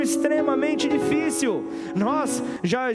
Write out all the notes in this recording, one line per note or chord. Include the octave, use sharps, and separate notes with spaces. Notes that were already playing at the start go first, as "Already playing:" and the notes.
Already playing: C#4 E4 C#5
G#4
B4
G#4
F#4
G#4
C#4
C#4
B3